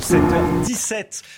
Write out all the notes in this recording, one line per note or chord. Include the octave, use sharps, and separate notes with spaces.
F1 D#2 D3 F3